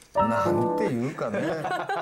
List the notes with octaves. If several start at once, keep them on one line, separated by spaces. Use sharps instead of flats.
D5 A#5 E6
E3 F3 G#3 D4